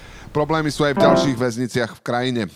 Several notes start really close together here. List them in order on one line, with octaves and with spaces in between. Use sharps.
G3 E4 F3 C4